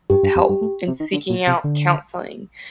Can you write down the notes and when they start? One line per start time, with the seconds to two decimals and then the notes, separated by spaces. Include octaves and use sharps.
0.10 G2 G4
0.23 G2
0.36 F2
0.49 G2
0.61 A2
0.87 C3
1.00 D#3
1.13 D3
1.30 A#2
1.47 C3
1.64 D3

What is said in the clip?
help and seeking out counseling.